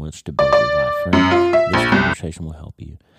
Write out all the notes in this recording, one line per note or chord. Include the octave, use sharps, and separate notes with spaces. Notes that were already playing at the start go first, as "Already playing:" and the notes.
D5
D5
F#2
F4
E5
A#1
C2